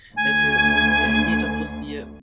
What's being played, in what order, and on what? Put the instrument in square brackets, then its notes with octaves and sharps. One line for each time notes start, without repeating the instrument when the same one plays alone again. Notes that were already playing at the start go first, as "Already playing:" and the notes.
[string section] D2 [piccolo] G#5